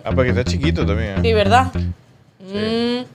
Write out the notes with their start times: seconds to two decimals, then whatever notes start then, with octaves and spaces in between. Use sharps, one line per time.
0.11 F2
0.28 F#2
0.46 F2
0.63 E2
0.81 E2
1.17 F2
1.45 G2
1.52 F#2
1.75 F2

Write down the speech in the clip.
Ah, porque está chiquito también. ¿eh? Sí, ¿verdad? Sí.